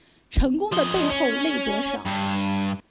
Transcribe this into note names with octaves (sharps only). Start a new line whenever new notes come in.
F3 D#5
C#4
G2